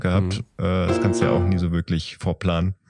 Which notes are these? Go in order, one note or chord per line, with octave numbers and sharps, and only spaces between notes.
A#2 E4 G4 C5
C3 C4 D5